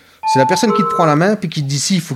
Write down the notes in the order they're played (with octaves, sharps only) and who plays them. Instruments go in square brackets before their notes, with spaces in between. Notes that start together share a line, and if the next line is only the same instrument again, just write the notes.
[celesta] A5
G#4 A#4 C6 E6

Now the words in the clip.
c'est la personne qui te prend la main puis qui te dit si, il faut